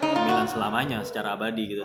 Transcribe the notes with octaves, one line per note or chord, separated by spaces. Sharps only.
D#4
F4
F#4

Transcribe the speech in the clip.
Milan selamanya secara abadi gitu.